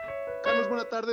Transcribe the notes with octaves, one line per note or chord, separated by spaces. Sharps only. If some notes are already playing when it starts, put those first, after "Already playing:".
Already playing: E5
C#5
B4
B4 C#5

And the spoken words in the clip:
Carlos, buena tarde.